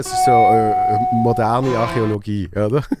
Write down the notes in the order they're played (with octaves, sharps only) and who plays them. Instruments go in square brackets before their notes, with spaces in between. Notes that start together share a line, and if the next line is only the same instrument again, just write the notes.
[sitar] F#4
E3 F3 C4